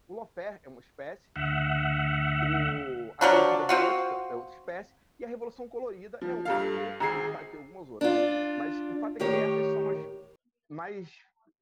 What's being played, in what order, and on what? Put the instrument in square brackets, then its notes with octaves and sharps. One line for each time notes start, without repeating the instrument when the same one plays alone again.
[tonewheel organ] D2 E5 F#5
[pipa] F3 F#3 D4
C4 F4 F#4
[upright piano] F3
G2 A4 F5
G#1 G#4 C7
[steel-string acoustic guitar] D4 F4
A2 D#3 G4 C#5